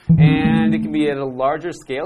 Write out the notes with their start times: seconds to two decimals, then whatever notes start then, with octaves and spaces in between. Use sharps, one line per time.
0.09 E3
0.18 D#3
0.27 C#4
0.36 D4
0.45 A3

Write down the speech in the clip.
and it can be at a larger scale.